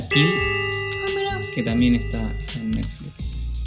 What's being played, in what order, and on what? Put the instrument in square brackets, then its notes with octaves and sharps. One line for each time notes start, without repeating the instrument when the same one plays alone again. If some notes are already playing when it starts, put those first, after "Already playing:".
[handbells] G4 G#4 [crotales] B6 E7 F7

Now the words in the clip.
Kill, Ah, mira. que también está, está en Netflix.